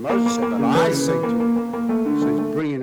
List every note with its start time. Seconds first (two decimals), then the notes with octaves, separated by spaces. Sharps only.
0.09 A#3
0.26 A#3
0.42 A#3
0.59 C#3
0.75 E3
0.92 C#3
1.08 E3
1.23 A#3
1.40 A#3
1.56 A#3
1.73 A#3
1.89 A3
2.06 D3
2.22 A3
2.38 A3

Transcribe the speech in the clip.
Moses say, But I say to you. So he's bringing